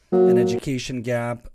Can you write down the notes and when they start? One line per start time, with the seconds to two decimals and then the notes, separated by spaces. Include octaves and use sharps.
0.12 F#3 A#3